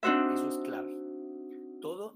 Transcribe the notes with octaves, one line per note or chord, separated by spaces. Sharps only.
C4 D4 D#4 F#4 C5 E5